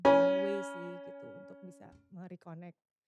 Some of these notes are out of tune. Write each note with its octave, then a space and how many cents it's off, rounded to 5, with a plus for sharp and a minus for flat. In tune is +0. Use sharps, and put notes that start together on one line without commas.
C#4 +20 G#5 +0 B5 -35